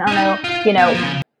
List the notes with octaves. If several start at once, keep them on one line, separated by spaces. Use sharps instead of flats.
C#4
D#4
F4
B3
A#3
F3
C#3